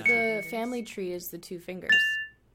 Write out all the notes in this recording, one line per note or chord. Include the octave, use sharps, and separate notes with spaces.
C#7
A6 F7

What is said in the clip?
of Two the family tree is the two fingers?